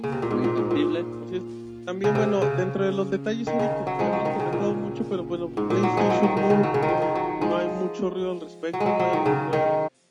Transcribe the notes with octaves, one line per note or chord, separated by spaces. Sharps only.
C#3
C3
A#2
G#2
A#2
G#2
A#2
C#3
C3
C#3
D#3
C#3
F#3
F3 G#3
F#3
D#3
C#3
A#2
G#2
A#2
F#3
F3 G#3
F#3
D#3
D#3
C#3
F#3
C#3
D#3
F3
D#3
F#3
F3 G#3
F#3
G#3
F#3
F#3
D#3
C#3
D#3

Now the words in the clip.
muy, muy factible. Así es. También, bueno, dentro de los detalles, Eric, que hemos comentado mucho, pero bueno, pues, PlayStation Move, no hay mucho ruido al respecto, no hay a lo mejor